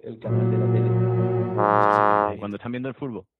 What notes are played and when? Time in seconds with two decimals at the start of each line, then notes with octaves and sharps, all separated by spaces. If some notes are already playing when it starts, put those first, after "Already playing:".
0.23 A#2 F#3
1.57 G#2